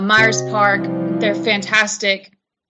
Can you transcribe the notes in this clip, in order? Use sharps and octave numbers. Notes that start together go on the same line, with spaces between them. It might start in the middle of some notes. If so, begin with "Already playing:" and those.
C3 C4 F#4 D#5
E3 F3 G3 E4